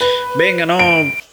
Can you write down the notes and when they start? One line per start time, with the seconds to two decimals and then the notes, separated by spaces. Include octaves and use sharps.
0.01 B4
0.79 D7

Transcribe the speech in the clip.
venga, no,